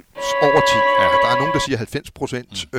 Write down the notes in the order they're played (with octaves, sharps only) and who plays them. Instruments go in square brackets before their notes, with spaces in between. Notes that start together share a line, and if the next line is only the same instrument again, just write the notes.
[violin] C#5 B5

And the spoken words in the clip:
over tid. Ja. Der er nogen, der siger 90 procent mm.